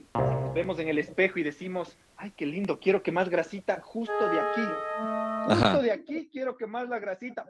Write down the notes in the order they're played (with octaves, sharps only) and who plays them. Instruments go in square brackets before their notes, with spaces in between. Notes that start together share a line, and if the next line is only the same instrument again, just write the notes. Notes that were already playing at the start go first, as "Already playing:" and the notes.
[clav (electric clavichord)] C2 A#2
[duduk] G#4 [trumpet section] A4 D#5
[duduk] A3